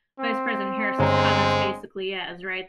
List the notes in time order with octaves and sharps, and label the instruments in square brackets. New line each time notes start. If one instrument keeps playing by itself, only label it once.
[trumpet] C4
[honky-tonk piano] G1 C5 A#5 [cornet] G#3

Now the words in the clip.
Vice President Harris's comments basically is, right?